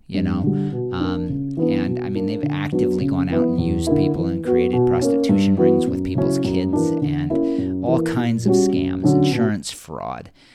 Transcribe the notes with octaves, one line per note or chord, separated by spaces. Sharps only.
G2
D3 G3
B2
A#3 D4
C#3
E3 B3 D4
B2
A#3 D4
D3
F#3 B3 D4
C#3
E3 B3 E4
E2
D3 A#3 E4
E3
B3 F#4
B2
A#3 C#4
G2
E3 B3 F#4
F#2
C#3 F#3 C#4 E4
F#2
E3 A#3 D4
D3
A#3 C#4 E4
F#2
E3 A#3
A#2
G3 C#4 F#4
F#2
D3 F#3 C#4 F#4
B2